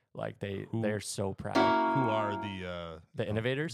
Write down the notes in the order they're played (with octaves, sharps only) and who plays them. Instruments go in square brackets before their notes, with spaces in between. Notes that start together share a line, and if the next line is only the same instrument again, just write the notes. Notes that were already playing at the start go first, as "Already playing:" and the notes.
[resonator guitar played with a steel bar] A#3 C#4 E4 F#4